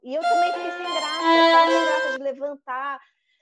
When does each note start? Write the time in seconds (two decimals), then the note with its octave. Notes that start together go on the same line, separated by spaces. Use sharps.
0.22 F5
0.55 F4
0.86 C6
1.22 E4
1.69 C5